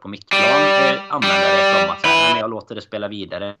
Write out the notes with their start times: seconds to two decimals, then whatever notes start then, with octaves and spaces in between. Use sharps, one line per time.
0.33 G3
1.23 G3
2.05 E4 B4